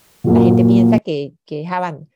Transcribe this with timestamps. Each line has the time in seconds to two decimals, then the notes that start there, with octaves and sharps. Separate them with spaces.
0.24 A#2 F#3 A#3